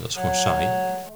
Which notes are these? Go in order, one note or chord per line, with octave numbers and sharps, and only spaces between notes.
F#3